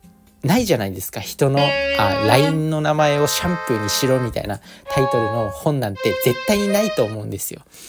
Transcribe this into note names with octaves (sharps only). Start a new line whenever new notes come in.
C#4
A4 C5 D#5
C#5 G#5
C5
D#5